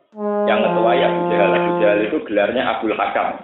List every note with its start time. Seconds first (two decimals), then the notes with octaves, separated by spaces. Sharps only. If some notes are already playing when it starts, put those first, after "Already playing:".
0.15 G#3
0.63 F3